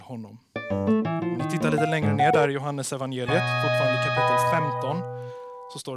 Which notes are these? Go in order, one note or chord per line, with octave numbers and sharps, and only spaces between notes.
D5
G2
A3
E3
F3
D#3
D#2
F5
G#2
F#5
A#4
B2 C#5 D#5 F#5 G#5
B4 G5 B5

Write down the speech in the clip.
honom. Om ni tittar lite längre ner där i Johannes evangeliet, fortfarande i kapitel 15, så står